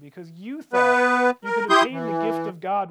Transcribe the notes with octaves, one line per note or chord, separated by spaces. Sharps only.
B3 B4
A#4
E4 G4 C6 D#6 G6
E3